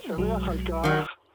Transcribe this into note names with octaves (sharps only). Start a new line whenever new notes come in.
B1 F#3 G#3
D#3 F#3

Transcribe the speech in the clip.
שמח על כך,